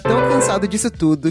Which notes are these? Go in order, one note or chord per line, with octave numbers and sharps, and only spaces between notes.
C3 A4 C5
B4 D5
C4
B4 D5
A3 A4 C5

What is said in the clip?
tão cansado disso tudo